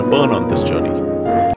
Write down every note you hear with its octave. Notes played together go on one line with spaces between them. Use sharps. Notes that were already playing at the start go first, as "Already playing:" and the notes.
Already playing: A#2 F#3 B3 D#4 B4
A#4
F2 D#3 G#3 C#4 C#5
D#5
D#5
F#2 F3 A#3 F5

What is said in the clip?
to burn on this journey.